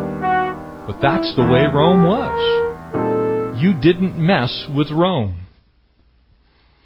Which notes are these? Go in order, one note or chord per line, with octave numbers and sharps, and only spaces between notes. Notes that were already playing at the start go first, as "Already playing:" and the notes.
Already playing: D#2 D#3 G3 B3 D4
F#4
E4
E2 C3 E3 A3 E4
G4
A#4
A#2 G3 C4 D#4 F#4 A4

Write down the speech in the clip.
But that's the way Rome was. You didn't mess with Rome.